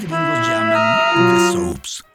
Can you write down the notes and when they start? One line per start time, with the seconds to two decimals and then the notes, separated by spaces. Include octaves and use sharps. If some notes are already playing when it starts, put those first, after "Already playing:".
0.12 E4 E5 B5
0.75 A#5 D#6 F6
1.14 F#3 F4